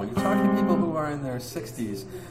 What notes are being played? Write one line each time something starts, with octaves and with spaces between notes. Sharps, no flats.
G3 G#3 C4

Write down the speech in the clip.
When you talk to people who are in their 60s,